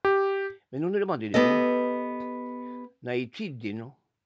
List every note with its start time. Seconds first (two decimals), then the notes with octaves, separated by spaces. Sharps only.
0.05 G4
1.34 B3 G4 A4 D#5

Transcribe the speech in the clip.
Mais nous nous demandons de nous, dans l'étude de nous,